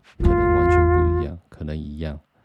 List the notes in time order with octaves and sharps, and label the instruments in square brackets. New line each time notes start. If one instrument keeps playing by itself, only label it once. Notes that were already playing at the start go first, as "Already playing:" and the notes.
[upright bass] G#1 E2 [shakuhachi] F4